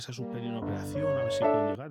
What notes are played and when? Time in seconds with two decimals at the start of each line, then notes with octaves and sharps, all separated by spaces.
0.18 G3 A#3
0.62 G1 G2 D3
0.94 C#5
1.42 D4 A4 E5